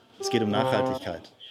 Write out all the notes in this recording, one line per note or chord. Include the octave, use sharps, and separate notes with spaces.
G4
C3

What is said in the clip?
es geht um Nachhaltigkeit.